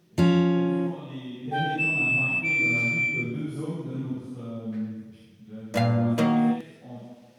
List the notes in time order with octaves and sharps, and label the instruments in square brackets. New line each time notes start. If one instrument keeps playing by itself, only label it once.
[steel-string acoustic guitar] F3 C#4
[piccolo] G5
E7
D7
[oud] G2 A#2 F5
D#3 F#3 A#3